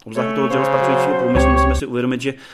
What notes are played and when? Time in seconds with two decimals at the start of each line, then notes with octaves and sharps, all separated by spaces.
0.16 A3 C#4 A4 C#5
0.50 C#3 C5
0.80 F#3
1.35 C#2 G3 C4 G4 C#5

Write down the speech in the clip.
Obzvlášť toho dřevospracujícího průmyslu musíme si uvědomit, že